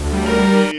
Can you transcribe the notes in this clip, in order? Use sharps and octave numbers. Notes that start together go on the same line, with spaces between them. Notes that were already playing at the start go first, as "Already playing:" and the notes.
Already playing: D2
G3
A#4
G3